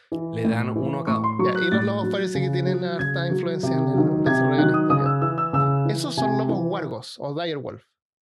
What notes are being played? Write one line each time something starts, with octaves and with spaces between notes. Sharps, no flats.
E3
A2
E3
A2 C#6
C6
F#3 C#6
F#6
A2 A6
F#3
C#3
F#3
C#3 G#6
F#3
C3
D#3 F#3
C3 G#6
D#3 F#3 F#6
D#6
C#3 D#6
E6
E3 E6
E6
C#3 E6
E3
C3 G#5
E3